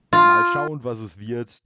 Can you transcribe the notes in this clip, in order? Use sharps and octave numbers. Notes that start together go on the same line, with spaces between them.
F4